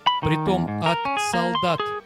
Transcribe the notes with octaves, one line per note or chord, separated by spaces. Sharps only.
B5
D#3
E2
G#2
A#4
C#4
G#4
A#3
C6
G#4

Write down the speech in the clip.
Притом от солдат–